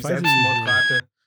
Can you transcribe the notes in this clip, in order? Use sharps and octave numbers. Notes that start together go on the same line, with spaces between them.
A5
G#6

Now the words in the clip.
Selbstmordrate